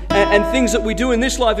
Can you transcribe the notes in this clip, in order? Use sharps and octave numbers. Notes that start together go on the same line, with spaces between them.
E4